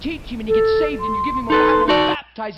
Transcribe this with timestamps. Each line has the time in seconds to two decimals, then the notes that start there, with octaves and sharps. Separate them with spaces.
0.48 A4
1.00 C6
1.50 D#4 A4 B4 C6
1.88 D#4 F#4 D5 A5